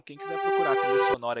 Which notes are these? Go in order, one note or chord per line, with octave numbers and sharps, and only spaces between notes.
G4
B4